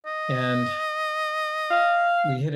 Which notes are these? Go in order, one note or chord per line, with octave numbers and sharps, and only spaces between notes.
D#5
F5